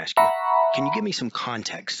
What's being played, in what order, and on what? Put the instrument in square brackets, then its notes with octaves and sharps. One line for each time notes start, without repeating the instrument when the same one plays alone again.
[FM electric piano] E5 F#5 A#5 B5 C#6